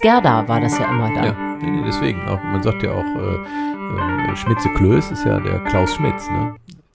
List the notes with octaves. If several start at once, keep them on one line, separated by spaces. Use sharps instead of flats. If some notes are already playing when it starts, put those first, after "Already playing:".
Already playing: A#4
G3 D4
D3
G3 D4 D5
C5
A#4
D3 A4
G3 D4
D3
G3 D4
G3 G4
D4
G3
D4
G3
D4
G3
D4 C5
A#4
A4
G3 G4
C5
D4
A4
G3
D4
G3 G4
D4
A#4
A#4
G3 A4
D4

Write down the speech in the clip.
Gerda war das ja immer dann. Ja, nee, nee, deswegen. Auch, man sagt ja auch, äh, ähm, Schmitze Klöß ist ja der Klaus Schmitz, ne?